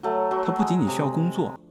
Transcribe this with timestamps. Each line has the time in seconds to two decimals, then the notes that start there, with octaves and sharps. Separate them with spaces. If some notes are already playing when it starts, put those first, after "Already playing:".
0.03 F#3 A3
0.31 F#3
0.59 G#3
0.87 C3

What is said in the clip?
他不仅仅需要工作，